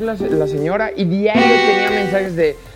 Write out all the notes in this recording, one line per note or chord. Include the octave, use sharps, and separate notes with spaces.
G4
B3 F#4 G4